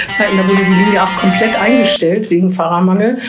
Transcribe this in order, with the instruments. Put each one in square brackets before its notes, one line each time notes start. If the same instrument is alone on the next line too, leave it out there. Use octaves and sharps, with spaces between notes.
[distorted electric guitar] G3
[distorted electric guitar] F3 [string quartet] C6
[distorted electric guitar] G3
[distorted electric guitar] G3 [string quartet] A#5
[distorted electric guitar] F3
F3
F3
[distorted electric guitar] F3 [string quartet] F5
[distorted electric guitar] A#3
G3
G3
A#3
[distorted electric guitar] C4 [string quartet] D5